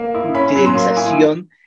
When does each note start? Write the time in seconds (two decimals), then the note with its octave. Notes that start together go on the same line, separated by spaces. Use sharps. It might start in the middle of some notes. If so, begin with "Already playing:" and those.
Already playing: A#3
0.15 E4
0.34 C#4 B5
0.56 F#3
0.66 C6
0.75 A#3
0.97 E4 G#5